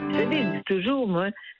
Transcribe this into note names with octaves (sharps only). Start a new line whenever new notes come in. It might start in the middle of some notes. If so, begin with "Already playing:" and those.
Already playing: D3 G3 C4
D4 D5
E4 E5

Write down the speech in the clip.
Vous savez, je dis toujours moi,